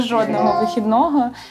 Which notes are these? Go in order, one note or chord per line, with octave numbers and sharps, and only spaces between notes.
D3
C#3
F3
F#4
F4